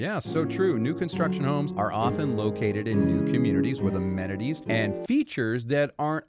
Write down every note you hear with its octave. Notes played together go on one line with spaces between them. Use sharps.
A2 F3 A#3 C#4 F#4
F2 D3 F#3
G2 D#3 G#3 C4
C#3 E3 G#3 C#4
D#3 G3 C4 D#4
F3 A3 D4 G4